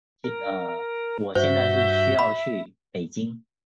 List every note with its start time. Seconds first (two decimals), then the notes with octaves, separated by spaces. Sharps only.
0.24 A#4
1.35 G2 F#4 C5 E5 G6
2.19 B5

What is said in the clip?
呃，我现在是需要去北京。